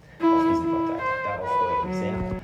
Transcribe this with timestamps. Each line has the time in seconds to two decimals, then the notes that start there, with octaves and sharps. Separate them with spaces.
0.21 E4
0.62 E4
1.02 C5
1.44 B4
1.87 F#3